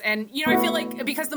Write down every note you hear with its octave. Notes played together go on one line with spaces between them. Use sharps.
A3 B3 E4 F#4